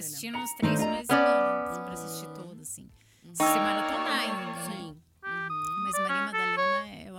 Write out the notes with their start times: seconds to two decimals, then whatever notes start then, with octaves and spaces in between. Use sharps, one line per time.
0.34 A#5 C#7 F7
0.62 D#3 A3 D4 D#4 C5
0.79 F4 D#5 A#5
1.09 B3 C#4 D5
3.40 A#3 D#4 C#5 D5 G5 C#6 E6
5.24 G4
5.50 D#6
5.93 D5
6.09 C#4
6.33 A4
6.57 C#5